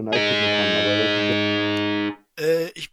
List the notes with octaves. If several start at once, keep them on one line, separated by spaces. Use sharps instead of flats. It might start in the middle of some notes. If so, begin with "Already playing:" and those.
D#4 G#4